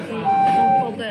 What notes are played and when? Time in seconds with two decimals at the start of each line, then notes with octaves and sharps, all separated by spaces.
0.25 G5